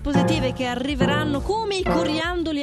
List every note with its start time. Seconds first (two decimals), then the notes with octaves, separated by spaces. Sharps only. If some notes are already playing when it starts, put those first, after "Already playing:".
0.14 A#2 F3 G#5
1.01 A#2 F3
1.86 A#2 F3 E5